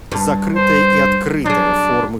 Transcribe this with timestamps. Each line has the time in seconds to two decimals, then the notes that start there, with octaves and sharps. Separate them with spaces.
0.12 G2
0.56 C5
1.46 F#3 D4 G#4